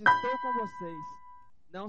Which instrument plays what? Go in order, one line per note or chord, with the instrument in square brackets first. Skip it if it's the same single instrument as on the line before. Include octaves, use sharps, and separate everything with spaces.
[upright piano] B5 G6